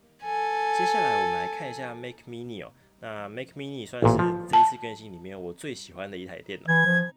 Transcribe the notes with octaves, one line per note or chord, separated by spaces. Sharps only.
A4 G#5
A1 A#2
F3
A5
E3 G#6
F3